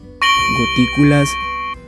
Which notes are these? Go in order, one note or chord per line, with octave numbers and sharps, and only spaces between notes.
C#6 A#6 D7 F#7 G7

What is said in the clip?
gotículas